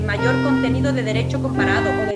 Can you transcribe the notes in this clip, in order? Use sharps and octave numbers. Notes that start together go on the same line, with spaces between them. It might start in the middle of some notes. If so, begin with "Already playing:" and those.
Already playing: F1
F2 C3 A#4
F1
F2 C3
G#1 G4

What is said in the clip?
mayor contenido de derecho comparado o de